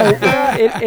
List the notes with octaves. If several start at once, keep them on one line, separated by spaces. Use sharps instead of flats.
C4